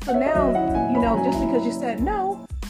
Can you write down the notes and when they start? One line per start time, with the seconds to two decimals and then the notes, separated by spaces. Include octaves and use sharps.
0.08 F#5
0.14 C#4 E5
0.26 D#5
0.34 F#3 E5
0.55 E4 F#5
0.74 A#2 G#5
0.95 C#4 B5
1.06 A#5
1.14 F#3 G#5
1.27 A#5
1.34 E4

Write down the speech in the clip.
So now, you know, just because you said no,